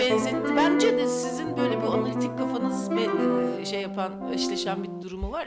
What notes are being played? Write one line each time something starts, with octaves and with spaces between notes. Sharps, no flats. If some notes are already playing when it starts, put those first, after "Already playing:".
Already playing: D4 A4
B2 A3
C4
E4 A4
D4
E3
B3
B3
F4
B2
B3
A3 E4
A3
B2 A3
B3 E4
C4 E4
G3 C4
G3
E4
F4
E4 G4
B3
G3
G3
G3
G3
C4 F4
F4
F3